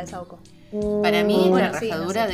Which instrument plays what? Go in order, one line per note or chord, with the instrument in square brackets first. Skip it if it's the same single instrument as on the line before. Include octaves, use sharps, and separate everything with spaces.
[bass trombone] G#3
[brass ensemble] F#3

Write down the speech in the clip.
de Sauco. Para mí es Bueno, la sí, no rajadura sé.